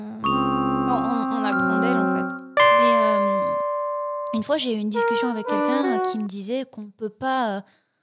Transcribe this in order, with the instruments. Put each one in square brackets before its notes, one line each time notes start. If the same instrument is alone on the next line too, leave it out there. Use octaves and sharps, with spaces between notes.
[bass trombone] C#2 [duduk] C4 [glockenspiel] C#6 D#6 F7
[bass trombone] F#3 [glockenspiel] F6
[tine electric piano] D5 C6
[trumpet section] A#4
D4 B4
F#4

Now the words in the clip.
euh, bon, on, on apprend d'elle en fait. Mais euh, une fois, j'ai eu une discussion avec quelqu'un qui me disait qu'on ne peut pas,